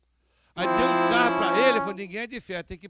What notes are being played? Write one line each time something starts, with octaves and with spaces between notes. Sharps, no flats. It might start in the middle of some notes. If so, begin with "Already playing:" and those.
F3 C4 E4
C#4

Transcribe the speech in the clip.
Aí deu um carro para ele, ele falou: ninguém é de fé, tem que ir